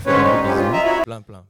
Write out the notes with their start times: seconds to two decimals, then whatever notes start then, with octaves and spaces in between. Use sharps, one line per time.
0.06 D3 G#3 C4 C#4 B4 C#5
0.23 G3 D#4
0.46 D3 F3 G#3 B3 C#4 G4
0.57 F4
0.73 D#5 E5 A#5
0.85 E4 F#4 C#5 E5 B5